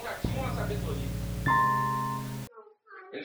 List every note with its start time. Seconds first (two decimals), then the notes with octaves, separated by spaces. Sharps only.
0.24 A#1 G#2 C#3
1.46 C3 G#3 A#5 C6 A6